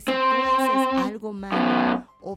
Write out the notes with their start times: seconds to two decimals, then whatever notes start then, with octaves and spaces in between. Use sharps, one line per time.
0.08 C4
1.52 F#2 B2